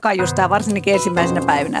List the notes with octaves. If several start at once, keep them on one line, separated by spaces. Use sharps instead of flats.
G2 C3 D#3 B3 C5
F#4 B4 E5
F2 B2 C#4 C5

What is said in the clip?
kai just tämä varsinkin ensimmäisenä päivinä,